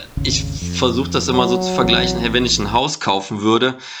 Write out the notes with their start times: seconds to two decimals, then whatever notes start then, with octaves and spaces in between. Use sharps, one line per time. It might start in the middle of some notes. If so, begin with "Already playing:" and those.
0.17 G#1 D#2 C#3
0.62 F2
1.32 F#3
1.83 A#1 E3 C4